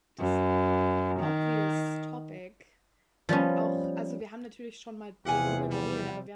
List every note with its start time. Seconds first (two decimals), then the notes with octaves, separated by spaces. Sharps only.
0.19 F#2
1.19 D#3
3.29 F3 G3 B3 C#4
5.25 E2 C3 F3 G4 G#4 F5 F#5 G#5
5.70 G3